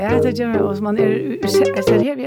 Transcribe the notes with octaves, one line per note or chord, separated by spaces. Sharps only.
G2 D#3 G#3 A#4
G2 D#3 G3 G#4
C3 D#3 G3 G4
G#2 G3 G4
G4
C#5
C5
A#2 F3 G#3 A#4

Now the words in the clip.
är det gör och man är så här